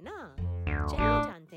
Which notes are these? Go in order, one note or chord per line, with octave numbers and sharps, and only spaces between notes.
F2
D2
A1 A2 D4